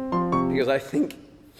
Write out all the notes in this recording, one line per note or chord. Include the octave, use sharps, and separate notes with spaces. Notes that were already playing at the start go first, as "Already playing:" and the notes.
Already playing: C4
F3 C6
C3 C#6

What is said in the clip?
because I think